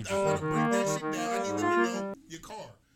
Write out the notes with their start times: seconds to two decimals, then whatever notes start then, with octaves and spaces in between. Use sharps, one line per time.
0.09 G3
0.24 D#3
0.40 D#3
0.55 A#3
0.70 G3
0.85 D#3
1.00 D#3
1.16 A#3
1.31 G3
1.45 G#2
1.61 F4
1.76 A#3
1.92 G3